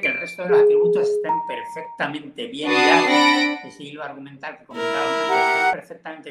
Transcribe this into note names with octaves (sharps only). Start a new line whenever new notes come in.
D7
G#4
A#5
D4 F#4 B4 A5 D#6 C7
C4 D4 F#5 B5 A#6 D7
E4 A#4
G4 F#5 A#5